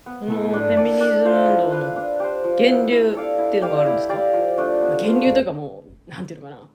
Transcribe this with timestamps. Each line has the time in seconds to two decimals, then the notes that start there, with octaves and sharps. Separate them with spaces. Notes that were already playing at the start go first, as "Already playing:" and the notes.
0.06 B3
0.30 E4 A4
0.54 D4
0.77 A4 D5
1.00 D4
1.25 F4 C5 F5
1.48 E4
1.72 B4 F5
1.96 D4
2.20 G4 C5
2.44 F3
2.68 B3 E4
2.91 E4
3.15 A4 D5 F5
3.38 E4
3.62 G4 D5 F5
3.86 E4
4.09 G4 D5 F5
4.33 F3
4.58 A3 D4
4.81 B3
5.04 F4 C5